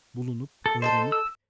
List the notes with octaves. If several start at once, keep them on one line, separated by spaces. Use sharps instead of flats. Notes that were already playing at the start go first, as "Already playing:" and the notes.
A4
D#4 G#4 A4 C5
E6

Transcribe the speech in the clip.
bulunup, öğrenip